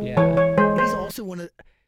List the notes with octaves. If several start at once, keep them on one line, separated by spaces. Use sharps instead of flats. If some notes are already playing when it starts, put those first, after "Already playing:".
Already playing: G#3
E3 C#5
C#5
G#3 C5
C5